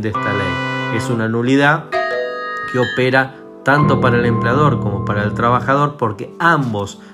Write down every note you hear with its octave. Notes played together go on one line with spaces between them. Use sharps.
C3 B4 D6
F#4 E5 F5 D#6 G#6 A#6
B4 D#5
G#6 A6 G7
D#1 C6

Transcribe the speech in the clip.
de esta ley. Es una nulidad que opera tanto para el empleador como para el trabajador porque ambos